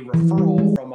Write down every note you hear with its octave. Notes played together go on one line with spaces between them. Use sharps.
E3
F3
G3
G#3